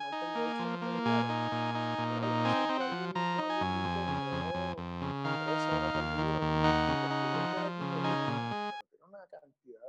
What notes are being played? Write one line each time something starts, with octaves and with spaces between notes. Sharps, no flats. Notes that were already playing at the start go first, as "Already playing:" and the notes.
Already playing: G#5
D#4
A#3
F3
A#3
A#2 G#5
D#4
A#2
D#4
A#2
D#4
C4 G#5
C4
F#5
F3
F3 A#5
D#4
G#5
F#2
F2
C#3
F2
F2
F2
C#3
D#3 F5
D#4
D#2
D#2
D#3
D#2
D#4 F#5
C#3
D#4
F3
F3
C#3
D#4 G#5
A#2
G#3